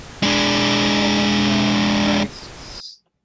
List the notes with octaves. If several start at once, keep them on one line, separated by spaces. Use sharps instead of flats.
G#3 D4